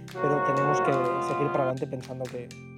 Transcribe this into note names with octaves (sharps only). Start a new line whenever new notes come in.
G#2 F#3 A#3 F#4
C#3 G#3 B3 F4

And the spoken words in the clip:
pero tenemos que seguir para adelante pensando que,